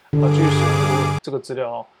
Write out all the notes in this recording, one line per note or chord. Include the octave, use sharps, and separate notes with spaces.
G2 D3 G#4 D6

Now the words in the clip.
呃继续使用这个问这个资料哦。